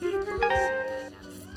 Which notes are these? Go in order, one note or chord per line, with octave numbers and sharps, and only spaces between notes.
F4
G4
G#4
A#4 G#5
C5 G5 A#5